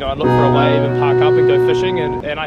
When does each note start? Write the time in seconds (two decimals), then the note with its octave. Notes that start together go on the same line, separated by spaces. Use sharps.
0.23 B2 B3 D#4 G#4
0.55 C#4
0.87 F#4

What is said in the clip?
go and look for a wave and park up and go fishing, and, and I